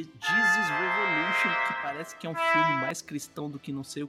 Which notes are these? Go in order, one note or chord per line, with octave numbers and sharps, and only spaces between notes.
G#4 F5 A5
G#3 A#3 G4 C5 E5
E4